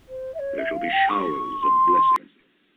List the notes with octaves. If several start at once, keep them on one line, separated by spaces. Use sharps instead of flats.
C5
E5
C#5
E5
F5
G5
C#6
C#6
C6